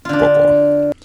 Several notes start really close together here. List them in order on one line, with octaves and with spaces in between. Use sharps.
F4 D3 D4